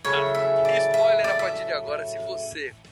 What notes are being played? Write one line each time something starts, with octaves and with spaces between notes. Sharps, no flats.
C#3 F#3 A3 E4 C#5
E5
D5
E5
D5
E5